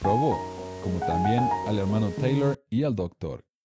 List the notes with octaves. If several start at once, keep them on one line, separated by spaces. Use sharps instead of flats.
D#3 G#5
F#2 A#5
F#2
G#3
F#5
D#3 G#5
F#5
F#2 G#5
A#5
F#2
G#3
D3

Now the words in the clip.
probó, como también al hermano Taylor y al doctor,